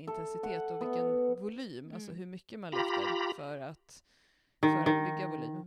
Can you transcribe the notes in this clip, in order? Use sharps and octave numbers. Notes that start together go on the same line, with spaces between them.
A4
F#5
B3
F4 G4 A#5 B5
D#3
D#3